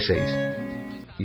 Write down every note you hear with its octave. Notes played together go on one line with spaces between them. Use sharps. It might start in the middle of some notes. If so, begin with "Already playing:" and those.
C#3 G#3 C#4 C#5
B2 G#3 C#4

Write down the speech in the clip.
6. Y